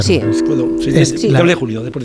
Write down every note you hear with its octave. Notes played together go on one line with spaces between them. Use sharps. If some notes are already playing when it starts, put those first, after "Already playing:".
B3 E4 G4 B4 D5